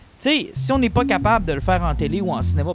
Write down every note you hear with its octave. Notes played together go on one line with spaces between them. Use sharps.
C3
D#2
C#4
A#2
D#1
G#1
A#1
A2
F2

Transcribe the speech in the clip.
Tu sais, si on n'est pas capable de le faire en télé ou en cinéma